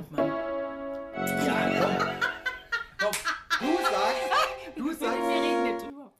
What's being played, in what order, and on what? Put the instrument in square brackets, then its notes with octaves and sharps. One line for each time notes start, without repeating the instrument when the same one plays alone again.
[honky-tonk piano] C#4 E4
[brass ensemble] F#1 [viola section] E5 F#5
[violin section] F#4 G4 C5 E5 G#5
[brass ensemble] A#3 C#4 F4 A#4 C#5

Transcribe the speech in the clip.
Sandmann. ja, komm. komm. Du sagst, du Bitte, sagst, wir reden nicht drüber.